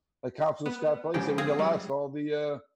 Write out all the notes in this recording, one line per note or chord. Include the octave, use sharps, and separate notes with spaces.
B3
G#1 G#2 C#3 F3 G4
C4 G#4 F5 D#6 G#6 A#6
F#3 G3